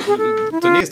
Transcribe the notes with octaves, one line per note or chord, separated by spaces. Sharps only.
G#4
A4
E4
F4